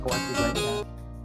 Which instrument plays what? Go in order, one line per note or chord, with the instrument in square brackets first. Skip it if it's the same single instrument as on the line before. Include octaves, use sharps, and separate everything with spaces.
[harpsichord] C#4 C5 C#5
C#4 D4
G#3 G#4 G#5